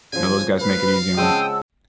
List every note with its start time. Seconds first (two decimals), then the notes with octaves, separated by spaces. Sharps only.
0.13 C#3 F3 G#5
0.60 B4 F5 B5
1.17 C#3 F3 G#3 F#5 G5 A5 D#6 E6